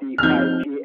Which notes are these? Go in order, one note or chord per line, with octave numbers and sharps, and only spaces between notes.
F6
F3 C4 D#4 G6